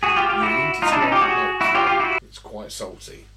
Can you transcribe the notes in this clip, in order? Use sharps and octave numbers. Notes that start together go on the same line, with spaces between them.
F#4 G#4
F4 G4
F4 G4
E4 F#4
D#4 F4
D4 E4
C#4 D#4
F4 G4
F#4 G#4
E4 F#4
F4 G4
F4 G4
E4 F#4